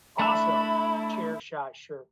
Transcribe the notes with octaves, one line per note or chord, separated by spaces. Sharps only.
A3 D4 E4 E5 B5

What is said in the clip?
awesome Chairshot shirt.